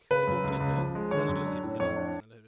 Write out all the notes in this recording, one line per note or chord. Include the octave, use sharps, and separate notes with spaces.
C#3 B4
F#2
C#2
C#2
F3
G#3
D3 C#5
F#2
D4
A2
F2 C#5
D4